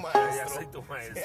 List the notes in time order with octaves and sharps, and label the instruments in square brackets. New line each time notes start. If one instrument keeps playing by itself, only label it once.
[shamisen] G#4